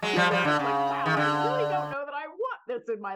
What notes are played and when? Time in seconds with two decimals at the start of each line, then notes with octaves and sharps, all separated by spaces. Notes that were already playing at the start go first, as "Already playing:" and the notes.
0.02 F#3 G#3
0.16 F3 G3
0.31 F3 G3
0.45 D3
0.59 C#3
1.06 D#3
1.17 D3